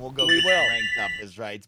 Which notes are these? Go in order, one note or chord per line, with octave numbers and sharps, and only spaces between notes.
F#7
A6
F7
B6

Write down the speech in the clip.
we'll go we get will. some ranked up is right.